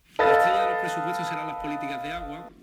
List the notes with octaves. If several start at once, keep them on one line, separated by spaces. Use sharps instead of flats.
A4 B4 D#5 F5 A6